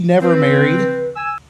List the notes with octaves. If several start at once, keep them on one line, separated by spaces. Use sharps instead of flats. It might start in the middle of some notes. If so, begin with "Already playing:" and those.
C4 B4
G#5 E6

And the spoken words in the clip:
never married.